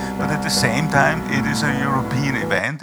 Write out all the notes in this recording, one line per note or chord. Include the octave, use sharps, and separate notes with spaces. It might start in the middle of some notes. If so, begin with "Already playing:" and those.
Already playing: C2 B2
C2
C2
B1
A2
B3
A2
E3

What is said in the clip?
But at the same time, it is a European event.